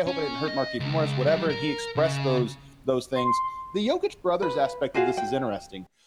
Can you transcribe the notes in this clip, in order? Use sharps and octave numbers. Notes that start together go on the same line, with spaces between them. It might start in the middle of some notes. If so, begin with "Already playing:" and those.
C#4
D#5
C#2
F#3 G3
A#4
C#3
C6
B4
F4 F#4 G#4 F5
G5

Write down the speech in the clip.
I hope I didn't hurt Markieff Morris, whatever. And he expressed those those things. The Jokic brothers aspect of this is interesting